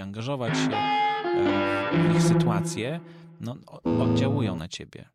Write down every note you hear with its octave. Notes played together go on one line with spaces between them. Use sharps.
D#3 C4
A4 G#5
F4
D4 B4
E3 F3
E2 A2